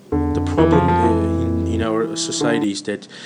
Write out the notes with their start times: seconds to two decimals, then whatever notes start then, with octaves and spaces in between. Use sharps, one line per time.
0.12 E2 D3
0.34 F2
0.58 E2 E3
0.72 F3
0.80 F2
0.88 F3
1.03 E3
2.41 D3